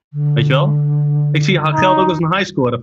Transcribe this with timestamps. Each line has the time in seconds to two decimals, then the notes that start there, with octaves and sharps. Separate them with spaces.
0.13 D3
1.73 D#4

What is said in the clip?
Weet je wel? Ik zie geld ook als een high scorer.